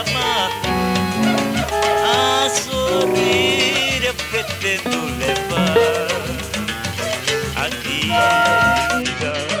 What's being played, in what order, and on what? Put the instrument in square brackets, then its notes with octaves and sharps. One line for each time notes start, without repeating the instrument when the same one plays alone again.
[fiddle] A4 A#4
[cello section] F#3 B3 [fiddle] F#4 G#5
[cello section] A2 C#3
[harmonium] G#4 E5 G#5 A5
B2 G3 D#4 F#4
[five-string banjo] B3
G4
F#3
A#4
[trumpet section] D#4 E5 A#5 [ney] F5 [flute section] F6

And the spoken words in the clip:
amar. A sorrir eu pretendo levar a